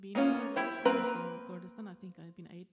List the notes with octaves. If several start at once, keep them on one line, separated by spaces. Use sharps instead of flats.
A#3 B3 C#4 F4
E4 G4 C5
A#3 C4 B4 A#5